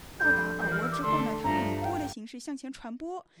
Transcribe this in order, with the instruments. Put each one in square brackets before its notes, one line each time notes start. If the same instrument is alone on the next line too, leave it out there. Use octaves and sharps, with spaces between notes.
[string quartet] F2 D3 G3 [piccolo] G6
[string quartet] E3 G3 A#3 [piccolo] G6
[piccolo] F6
E6
D6
[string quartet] D3 A3 D4 A4 [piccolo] C6
[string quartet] G2 F3 A3 D4 [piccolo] A#5
[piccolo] F5
G5